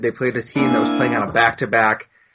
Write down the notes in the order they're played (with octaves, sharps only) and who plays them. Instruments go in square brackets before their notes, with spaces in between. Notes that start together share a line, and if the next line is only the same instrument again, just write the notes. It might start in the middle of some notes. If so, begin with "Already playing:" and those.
[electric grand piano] A#3 C4 D4 [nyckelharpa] E4 G#5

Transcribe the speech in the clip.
They played a team that was playing on a back to back